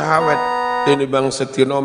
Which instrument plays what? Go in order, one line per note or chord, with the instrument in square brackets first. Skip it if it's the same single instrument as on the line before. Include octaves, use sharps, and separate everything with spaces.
[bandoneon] B3 A#5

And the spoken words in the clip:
hawet, bang setino